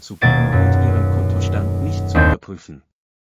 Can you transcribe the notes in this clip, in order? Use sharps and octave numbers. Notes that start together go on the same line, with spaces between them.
D#1 B2 A#3 G#6 A6 D7
F#2
D#2 C4 D4 G6